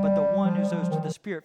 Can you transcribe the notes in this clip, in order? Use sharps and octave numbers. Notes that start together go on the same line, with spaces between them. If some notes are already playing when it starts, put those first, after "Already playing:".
Already playing: G3
F3
G3
F3
D#3